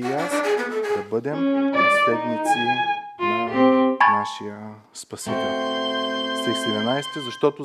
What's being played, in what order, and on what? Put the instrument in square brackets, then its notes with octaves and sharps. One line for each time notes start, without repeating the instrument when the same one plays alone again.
[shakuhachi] F#5
D4
D4
G#4
B3
A4
G#4
[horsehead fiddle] C#4
D5
D#4
G#5
[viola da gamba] F4
C4 G4
[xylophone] G#5 A5 B5 C#6 G#6 A6
[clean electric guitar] A3 C4 F#4 [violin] C6 G6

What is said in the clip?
и аз да бъдем наследници на нашия Спасител. Стих 17. Защото